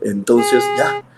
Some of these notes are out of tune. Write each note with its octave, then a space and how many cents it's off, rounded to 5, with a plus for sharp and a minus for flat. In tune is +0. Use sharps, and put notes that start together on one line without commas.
G#4 -20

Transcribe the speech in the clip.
Entonces, ya,